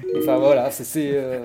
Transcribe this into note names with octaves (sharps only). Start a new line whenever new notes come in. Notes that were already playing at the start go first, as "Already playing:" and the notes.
F#4
A#4
D#4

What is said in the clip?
enfin voilà, c'est.